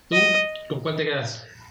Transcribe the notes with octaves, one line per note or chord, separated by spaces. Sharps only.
D#5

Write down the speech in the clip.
¿Tú con cuál te quedas?